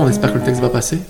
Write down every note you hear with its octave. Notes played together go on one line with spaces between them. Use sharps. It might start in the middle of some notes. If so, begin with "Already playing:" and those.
G#3
D#4
B2
F#4